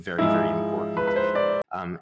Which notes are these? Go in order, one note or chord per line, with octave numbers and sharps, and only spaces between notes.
G#2 F3 G#3 E4
B4
B4
C5
D5